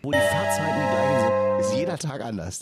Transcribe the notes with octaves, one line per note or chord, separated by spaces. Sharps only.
G2 D5 E5 G#5 A#5 A#6
C5